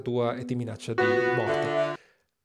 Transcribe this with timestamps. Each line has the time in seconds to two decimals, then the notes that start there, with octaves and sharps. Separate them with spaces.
0.21 B3
0.98 B3 F4 F#4
1.47 D3 E5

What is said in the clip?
tua e ti minaccia di morte.